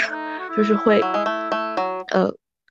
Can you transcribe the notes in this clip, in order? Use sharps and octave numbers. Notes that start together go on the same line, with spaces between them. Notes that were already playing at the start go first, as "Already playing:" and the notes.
Already playing: A3
D#4
F#4
E4
F#3
G#3
A3
A3
F#3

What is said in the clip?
就是会，呃，